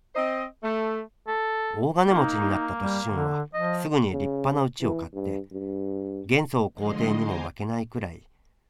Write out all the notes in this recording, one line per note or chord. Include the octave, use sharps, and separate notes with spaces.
C4 C5 D#5
A3
A4
A#3 D#4
G3
D3
F3 D#5
C#3
E3
G2
G2
D3 F3 G#3 D#5 C6
C5 G#5 A#5 C6 D6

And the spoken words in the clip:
大金持ちになった年春はすぐに立派な家を買って元宗皇帝にも負けないくらい